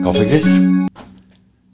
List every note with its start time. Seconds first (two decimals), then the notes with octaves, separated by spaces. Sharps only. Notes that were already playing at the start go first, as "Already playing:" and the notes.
Already playing: F#3 C#4
0.15 G#4 C#5
0.43 F#3 C#4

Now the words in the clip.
Kaffekris?